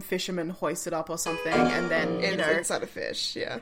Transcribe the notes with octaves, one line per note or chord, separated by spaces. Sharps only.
G#4 B4
E2 B2 D3 A#3 F4
C#4 A#4
A#1
B5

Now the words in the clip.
fisherman hoists it up or something, and then you know, inside a fish, yeah.